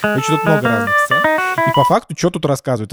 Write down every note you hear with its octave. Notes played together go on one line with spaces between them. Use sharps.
G#3
A4
G#3
A#3
D5
D5
D#4
F#4
E4
B5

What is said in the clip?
Короче, тут много разных сцен. И по факту, что тут рассказывают?